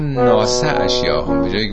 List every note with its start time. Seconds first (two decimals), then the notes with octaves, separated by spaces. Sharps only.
0.16 B2 B3
0.71 B2 C#4
1.26 A#2 C#4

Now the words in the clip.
ناسه اشیاء هم به جایی